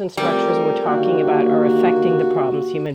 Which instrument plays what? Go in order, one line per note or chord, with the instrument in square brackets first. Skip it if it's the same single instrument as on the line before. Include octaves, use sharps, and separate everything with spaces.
[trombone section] F3 A3 C4 [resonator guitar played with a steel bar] G3 [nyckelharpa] A#4
[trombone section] D3 D#3 A#3 [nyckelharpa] F#4 [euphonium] G4